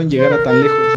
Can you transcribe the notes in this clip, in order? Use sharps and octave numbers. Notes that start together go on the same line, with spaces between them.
C5
A#4
A#4
A4